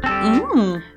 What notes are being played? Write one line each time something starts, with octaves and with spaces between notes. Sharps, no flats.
G3 C4 G4 A4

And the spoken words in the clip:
Mm.